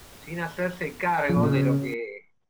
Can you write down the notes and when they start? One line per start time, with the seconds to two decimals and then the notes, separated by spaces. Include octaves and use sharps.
1.29 F3
1.36 A#2
1.43 C#3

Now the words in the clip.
sin hacerse cargo de lo que